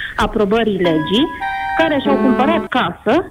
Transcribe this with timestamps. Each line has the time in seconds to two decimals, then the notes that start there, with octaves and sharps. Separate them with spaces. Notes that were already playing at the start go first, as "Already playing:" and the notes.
0.84 C#4 B5 G#6
1.41 G5 A#5 A#6
2.05 G#3 A3 F#4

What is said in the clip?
aprobării legii, care și-au cumpărat casă